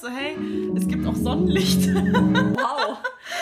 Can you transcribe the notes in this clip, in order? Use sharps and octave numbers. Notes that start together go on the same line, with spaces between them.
F#4
G#2
F#4
F#3
D#2
E1
E1
F#3
C#3
F#1
C#3
G#3
B1
G#3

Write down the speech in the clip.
So, hey, es gibt auch Sonnenlicht. Wow.